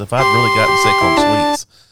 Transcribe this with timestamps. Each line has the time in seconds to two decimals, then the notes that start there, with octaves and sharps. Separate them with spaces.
0.19 G4 C6
0.68 G4
0.84 G4
1.01 E4
1.17 D4 A5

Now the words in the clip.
if I'd really gotten sick on sweets,